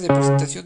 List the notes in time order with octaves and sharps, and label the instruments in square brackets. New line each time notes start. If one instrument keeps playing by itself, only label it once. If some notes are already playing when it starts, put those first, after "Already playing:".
[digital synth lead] C#3